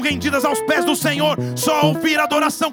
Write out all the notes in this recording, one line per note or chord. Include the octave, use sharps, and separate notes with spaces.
F2
B4
A4
F4
D3
E3
B2
B4
D#3
E4
F5
D4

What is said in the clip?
rendidas aos pés do Senhor. Só ouvir a adoração